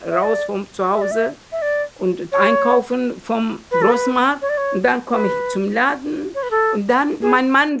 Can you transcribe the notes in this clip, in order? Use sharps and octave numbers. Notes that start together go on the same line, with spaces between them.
E5
D5
E5
D5
E5
E5
D5
C#5
B4
A4
B4
C#5
D5
C#5
B4
C#5
B4
A4
G#4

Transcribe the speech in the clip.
raus vom Zuhause und einkaufen vom Großmarkt und dann komme ich zum Laden und dann mein Mann